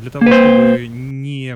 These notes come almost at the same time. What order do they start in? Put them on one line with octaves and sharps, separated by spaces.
A#3 B4 C5